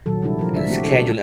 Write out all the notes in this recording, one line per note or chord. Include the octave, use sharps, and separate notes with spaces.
A#2 D#3 F#3 A4
C3 G3 D4 E4 A4
F3 A#4
D3 G#3 D4 F#4 E5
A3 A#3 C4 E4 F#4 G4
D4 A4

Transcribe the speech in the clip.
and scheduling.